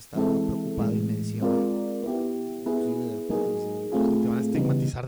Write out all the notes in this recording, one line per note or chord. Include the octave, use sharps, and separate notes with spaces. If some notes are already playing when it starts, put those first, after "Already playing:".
E3 G#3 C4 E4 A4
A2 E3 G#3
G#3 C4 F4 A#4 D5
B3 E4 G4
B3 E4 G#4 B4
F#3 A#3 D#4 G#4
A3 C4 F4 G#4
C#3 E3 G3 B3 D#4